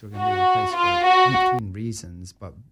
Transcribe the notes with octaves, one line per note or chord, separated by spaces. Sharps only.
F#4
F4
F#4